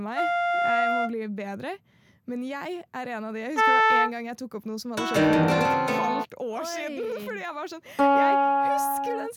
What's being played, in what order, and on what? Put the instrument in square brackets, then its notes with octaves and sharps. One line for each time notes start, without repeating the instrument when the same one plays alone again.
[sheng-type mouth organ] F5
[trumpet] A4
[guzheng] E4 F#4
G2 D#3 G3 F#4
E2
C4 D4 F4
C#3 C4
A3 B3
[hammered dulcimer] C#4